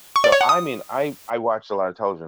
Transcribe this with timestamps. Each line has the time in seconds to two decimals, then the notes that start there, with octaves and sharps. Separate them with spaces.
0.16 C#6
0.24 D5
0.32 C#5
0.41 F#5
0.49 D#6